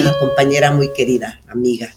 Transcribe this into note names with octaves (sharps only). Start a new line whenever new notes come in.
C#5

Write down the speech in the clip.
Una compañera muy querida, amiga.